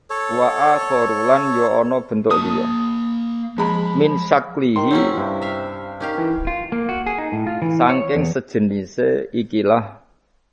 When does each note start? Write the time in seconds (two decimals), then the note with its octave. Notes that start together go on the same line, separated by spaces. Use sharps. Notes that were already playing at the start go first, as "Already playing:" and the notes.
0.10 A4 C#5
2.31 A#3 A5 D#6
3.58 F3 G#3 B5
4.76 D#3 C6
4.91 F#3 C4 C#4 E4
5.17 G2 C3
5.42 E5 F5
6.00 D#3 C#4 G4 F5
6.18 E3
6.47 F4
6.72 A#3
6.89 F#4
7.06 G#4
7.18 D#4
7.32 A2
7.47 F4
7.62 E3
7.89 C#5
8.15 E2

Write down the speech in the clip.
Wa akharu lan ya ana bentuk liya. Min syaklihi sangking sejenise ikilah